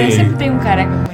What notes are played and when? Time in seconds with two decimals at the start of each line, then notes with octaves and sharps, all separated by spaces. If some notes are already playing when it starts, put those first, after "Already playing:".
Already playing: C3
0.12 G3
0.33 A#3
0.53 F2
0.74 C3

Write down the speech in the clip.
né? Sempre tem um careca com uma